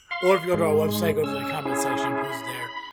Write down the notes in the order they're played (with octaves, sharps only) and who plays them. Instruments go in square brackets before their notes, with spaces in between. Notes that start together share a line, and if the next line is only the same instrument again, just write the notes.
[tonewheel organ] F5 C6
G#2 G#3
C#4 E6
C#4 E4 G#4
B5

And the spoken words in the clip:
Or if you go to our website, go to the comment section and post there.